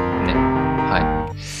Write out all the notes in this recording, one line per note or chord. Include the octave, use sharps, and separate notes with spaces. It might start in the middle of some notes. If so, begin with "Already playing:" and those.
Already playing: F2 A#4
F1
C3
D#3
D#3
D#2